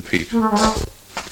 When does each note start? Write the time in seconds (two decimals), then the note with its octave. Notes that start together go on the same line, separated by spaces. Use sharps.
0.31 A#3
0.40 A3
0.50 G#3
0.59 A3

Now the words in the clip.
peep?